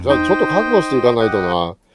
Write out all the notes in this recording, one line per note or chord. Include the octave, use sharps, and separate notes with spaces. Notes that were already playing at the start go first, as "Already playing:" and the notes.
D#4 C5 D#5 G5
G4 D#5 F#5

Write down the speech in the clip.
じゃあちょっと覚悟していかないと